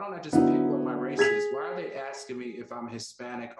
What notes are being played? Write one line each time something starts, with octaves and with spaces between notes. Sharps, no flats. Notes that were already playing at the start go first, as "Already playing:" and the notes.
D3 F#3 B3 D#4 E4
G#4 G#6 B6 F7